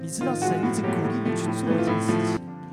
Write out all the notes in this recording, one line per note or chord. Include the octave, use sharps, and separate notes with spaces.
D#3 F4
G#3 F#4
A2 F#4
F#3 A3 G4
A2
F3 A3
A2
E3 A3
F4
A2 E4
F3 A3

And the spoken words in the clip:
你知道神一直鼓励你去做一件事情，